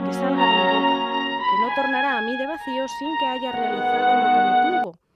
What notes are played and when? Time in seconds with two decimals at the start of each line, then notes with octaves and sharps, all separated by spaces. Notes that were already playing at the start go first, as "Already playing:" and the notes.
Already playing: F#3 A#3 C#4
0.36 A#5
0.80 A#5
1.10 A#5
1.40 B5
1.70 G#5
2.61 A#5
3.07 A#5
3.51 D#3 G#3 B3 F#5